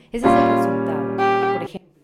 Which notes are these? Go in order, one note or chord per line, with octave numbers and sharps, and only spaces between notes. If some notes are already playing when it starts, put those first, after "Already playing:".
A#2 G3 C#4 F4
G4